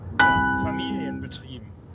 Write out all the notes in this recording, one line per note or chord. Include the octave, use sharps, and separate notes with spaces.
C2 G#5 B5 F#6